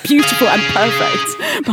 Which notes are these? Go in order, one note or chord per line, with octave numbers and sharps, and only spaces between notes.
G#4 F5